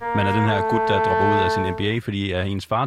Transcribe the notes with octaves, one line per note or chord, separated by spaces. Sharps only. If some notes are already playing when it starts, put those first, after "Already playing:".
Already playing: A#3
A3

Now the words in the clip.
Man er den her gut, der dropper ud af sin MBA, fordi uh, hendes far